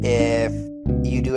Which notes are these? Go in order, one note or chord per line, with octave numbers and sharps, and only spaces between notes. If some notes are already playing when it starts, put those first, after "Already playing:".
Already playing: G#1 G#2
D4
C#2 B2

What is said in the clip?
if you do